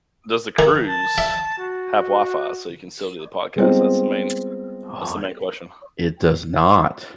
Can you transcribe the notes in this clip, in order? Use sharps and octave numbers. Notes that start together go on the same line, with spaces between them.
D#3
A5
E5
F#4
G3 G#3 B3 C4 D#4 F4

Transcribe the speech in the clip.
does the cruise have Wi-Fi so you can still do the podcast? That's the main. That's the Oh, main question. It does not.